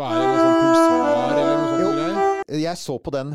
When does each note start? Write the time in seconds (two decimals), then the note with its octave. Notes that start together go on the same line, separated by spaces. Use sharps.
0.08 E4
0.19 G4
0.31 E4
0.90 B3
1.02 D4
1.14 B3
1.27 D4
1.39 E4
2.15 G4